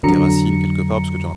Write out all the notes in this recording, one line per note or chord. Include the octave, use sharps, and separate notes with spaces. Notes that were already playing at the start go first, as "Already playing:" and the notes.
F2 D3 F#3 A#5 C#7